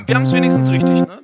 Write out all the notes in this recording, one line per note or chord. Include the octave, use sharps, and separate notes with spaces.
C3
F3 C4
C3
F3 C4